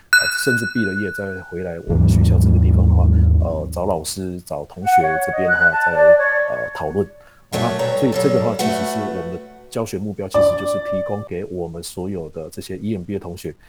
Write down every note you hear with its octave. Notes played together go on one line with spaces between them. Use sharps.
F#6
D#2 G#2 E3 F#3
F#5
C#5
D#5
F#6
A5
D5
C#5
A#2 F#3 A3 F#4 E5
G2 A4 C#5 A#5
F#3 G3 A4
A3 F#4 B4 F#5
D5